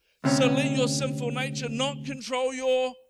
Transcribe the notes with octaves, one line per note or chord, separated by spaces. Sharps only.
D2 C3 C#4